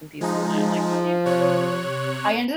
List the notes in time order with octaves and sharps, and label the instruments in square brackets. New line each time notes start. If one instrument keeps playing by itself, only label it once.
[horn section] F3 [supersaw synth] G#3 D#4
[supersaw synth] C3 C#5 F#6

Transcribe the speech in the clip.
and pieces, and I'm like, eh. I ended